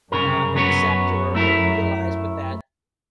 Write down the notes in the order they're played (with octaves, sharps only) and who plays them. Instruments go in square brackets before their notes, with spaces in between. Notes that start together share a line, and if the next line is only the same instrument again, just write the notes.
[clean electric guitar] C2 C#3 A#4 [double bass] F#2
[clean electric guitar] F#3 B3 C#5
A3 E4 A#4